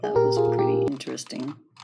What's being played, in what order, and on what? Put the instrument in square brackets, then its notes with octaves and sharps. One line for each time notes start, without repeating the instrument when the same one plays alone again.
[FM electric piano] G#4
A#2 G4 A#4
F4 G#4
A#2
G4